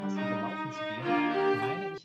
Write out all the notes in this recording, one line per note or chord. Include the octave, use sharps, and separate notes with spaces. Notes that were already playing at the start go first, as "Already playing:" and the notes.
Already playing: G3 D4
D#4
D#4
D#4
D#3 A#3 D4 F4
G4